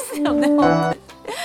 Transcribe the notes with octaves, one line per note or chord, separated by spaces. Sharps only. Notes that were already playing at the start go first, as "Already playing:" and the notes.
D4
E3 F#5